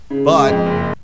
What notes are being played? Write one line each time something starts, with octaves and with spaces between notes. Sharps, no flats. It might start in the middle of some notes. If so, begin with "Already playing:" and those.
C#3
G#3
F2
F#1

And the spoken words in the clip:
but